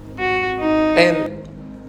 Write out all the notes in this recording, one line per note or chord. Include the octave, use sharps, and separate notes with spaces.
F#4
D#4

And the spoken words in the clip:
And